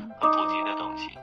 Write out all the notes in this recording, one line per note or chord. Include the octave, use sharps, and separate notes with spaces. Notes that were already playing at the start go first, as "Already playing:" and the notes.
D#4 D6 D#6